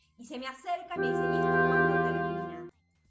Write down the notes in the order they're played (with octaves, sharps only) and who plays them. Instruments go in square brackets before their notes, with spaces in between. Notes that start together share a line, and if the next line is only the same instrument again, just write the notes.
[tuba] E2 [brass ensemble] F4 [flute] G4